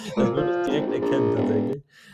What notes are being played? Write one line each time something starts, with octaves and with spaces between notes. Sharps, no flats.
A#2
F3
G#1
A#1
A#1
E1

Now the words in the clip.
das würde ich direkt erkennen tatsächlich.